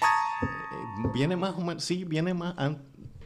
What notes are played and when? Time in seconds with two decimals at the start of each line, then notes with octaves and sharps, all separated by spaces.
0.02 A5 A#5 C#6 D#6 G#6 A6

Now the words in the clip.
Eh, viene más o menos, sí, viene más...